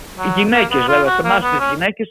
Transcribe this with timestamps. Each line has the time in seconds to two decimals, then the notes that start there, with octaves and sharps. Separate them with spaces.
0.17 F#3
0.53 A#3
0.71 B3
0.88 F4
1.06 F#4
1.24 A#3
1.43 B3
1.60 C#4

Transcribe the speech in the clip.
γυναίκες, βέβαια. Σε εμάς τις γυναίκες